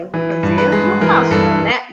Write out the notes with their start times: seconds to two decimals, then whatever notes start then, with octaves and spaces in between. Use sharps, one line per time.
0.14 E3
0.43 G2
0.58 B4
0.72 G#3
1.01 E3 A#4
1.31 G2 A4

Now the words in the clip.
eu vou fazer, e eu faço, né?